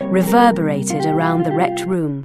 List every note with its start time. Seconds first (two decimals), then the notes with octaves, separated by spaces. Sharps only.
0.01 C2 C3 G3 A#3 C#5
0.22 G#4
0.27 A#4
0.90 F4
1.00 G4
1.20 F4
1.40 F4
1.51 G4
1.60 F4